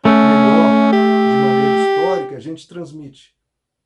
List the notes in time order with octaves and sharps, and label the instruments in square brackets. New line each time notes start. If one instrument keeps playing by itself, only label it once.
[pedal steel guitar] A3 [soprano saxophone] C#4
[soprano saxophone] G4